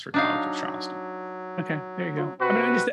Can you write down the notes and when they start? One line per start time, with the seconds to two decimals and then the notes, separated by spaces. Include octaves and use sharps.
0.14 F#3 D4 D#4 F5
2.40 C3 C4 F#4 B4